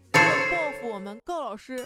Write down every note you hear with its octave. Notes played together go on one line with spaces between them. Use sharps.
A4 C5 C#5